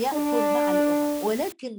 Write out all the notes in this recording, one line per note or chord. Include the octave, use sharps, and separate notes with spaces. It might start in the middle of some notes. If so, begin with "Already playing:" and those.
D4